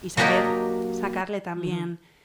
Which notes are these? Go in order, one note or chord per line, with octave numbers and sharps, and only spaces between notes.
F#3 A#3 D4 G4 C#5 D#5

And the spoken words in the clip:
Y saber sacarle también